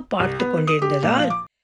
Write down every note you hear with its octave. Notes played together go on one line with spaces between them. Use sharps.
C2
B3
D#6
G4
A#2
F3
D6